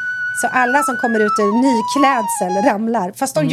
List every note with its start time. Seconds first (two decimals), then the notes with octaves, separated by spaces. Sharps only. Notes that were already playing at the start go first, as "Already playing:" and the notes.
Already playing: F#6
0.55 G#6
0.67 F#6
0.79 E6
0.91 F#6
1.03 G#6
1.15 F#6
1.27 E6
1.40 C#6
1.51 A#5
1.64 A#5
1.80 B5
1.96 C#6
2.11 B5
2.24 A#5
2.35 G#5
2.48 G#5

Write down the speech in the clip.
Så alla som kommer ut i nyklädsel ramlar, fast de Mm.